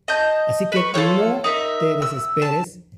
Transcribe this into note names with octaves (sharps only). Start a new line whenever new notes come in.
D#5 A5 G6
B4 C#6
F4 A4 C5 C#5
D#4 A#4 E5
E6
A5